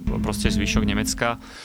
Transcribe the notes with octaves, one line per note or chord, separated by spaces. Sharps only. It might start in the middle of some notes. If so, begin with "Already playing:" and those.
A3
G#3
A3
C4